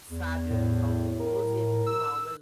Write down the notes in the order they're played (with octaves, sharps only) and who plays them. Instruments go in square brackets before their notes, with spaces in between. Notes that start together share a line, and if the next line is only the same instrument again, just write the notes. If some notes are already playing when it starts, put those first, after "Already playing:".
[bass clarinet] E2
[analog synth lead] A2
[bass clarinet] A#4
[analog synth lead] E6